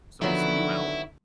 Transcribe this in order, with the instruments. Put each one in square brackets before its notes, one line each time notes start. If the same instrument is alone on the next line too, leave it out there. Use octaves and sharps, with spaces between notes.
[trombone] D3 [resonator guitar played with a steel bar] D#3 F#3 B3 [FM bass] F3 [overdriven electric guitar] E4